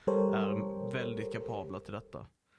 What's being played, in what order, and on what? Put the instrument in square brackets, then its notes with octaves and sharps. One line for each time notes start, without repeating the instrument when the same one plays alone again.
[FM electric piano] G3 G4 A4 A#4 C5 C#5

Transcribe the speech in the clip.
är väldigt kapabla till detta.